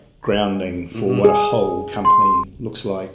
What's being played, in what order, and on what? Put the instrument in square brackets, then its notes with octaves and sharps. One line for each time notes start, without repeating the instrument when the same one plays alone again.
[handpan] G#4
[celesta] C6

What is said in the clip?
grounding for what a whole company looks like.